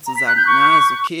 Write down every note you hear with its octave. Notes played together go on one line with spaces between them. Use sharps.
A#5
B6
F#6
G6
C#6